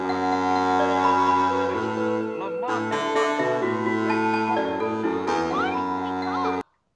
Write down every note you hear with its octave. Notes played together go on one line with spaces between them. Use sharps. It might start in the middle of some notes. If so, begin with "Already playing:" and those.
Already playing: F#2
F#5
F#5
F#5
D5
B5
B5
B4
A2 B4
B4
B4
B4
A2 D4
D3 E5
D3 E5
B2 E5
A2 F#4
F#4
A5
A5
F#2 D5
A2 A4
F#2 E4
E2 A4
F#2 F#5
B5
F#5
F#5
A4